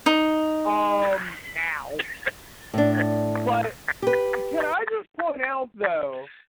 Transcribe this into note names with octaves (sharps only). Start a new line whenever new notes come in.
D#4
A2 D4
G4 B4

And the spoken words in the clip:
Um now, but can I just point out though,